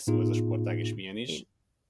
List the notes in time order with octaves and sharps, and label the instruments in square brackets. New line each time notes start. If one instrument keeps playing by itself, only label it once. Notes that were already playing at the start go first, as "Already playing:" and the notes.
[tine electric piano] A2 B3 D#4 F4 G#4